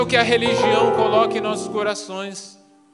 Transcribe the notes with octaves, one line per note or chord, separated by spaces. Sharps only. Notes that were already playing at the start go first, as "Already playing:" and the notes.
Already playing: E2 A#2
A#2
B2 A#4 C5
B4
G#4 A#4
B3 G4 A4
F#4 G#4
A3 F4 G4
F#3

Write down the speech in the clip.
o que a religião coloca em nossos corações.